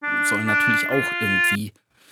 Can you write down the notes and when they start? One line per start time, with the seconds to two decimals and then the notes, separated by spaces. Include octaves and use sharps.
0.03 D4
0.47 D4
0.91 F4